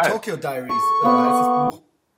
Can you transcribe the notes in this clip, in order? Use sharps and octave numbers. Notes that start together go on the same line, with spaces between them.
A4 C#6
A#3 B3 D5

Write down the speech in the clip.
Tokyo Diaries äh, heißt das Buch,